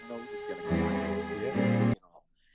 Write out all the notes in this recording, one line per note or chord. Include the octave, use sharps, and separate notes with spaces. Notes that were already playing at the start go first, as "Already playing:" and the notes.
Already playing: G#4
E2 E3 G3 C4
A#2 G3 C4